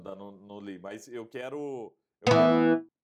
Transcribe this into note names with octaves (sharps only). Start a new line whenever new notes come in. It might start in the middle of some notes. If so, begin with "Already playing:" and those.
E3 B3